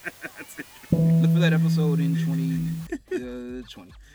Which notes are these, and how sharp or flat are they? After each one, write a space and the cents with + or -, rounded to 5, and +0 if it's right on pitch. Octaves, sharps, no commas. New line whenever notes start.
E3 -5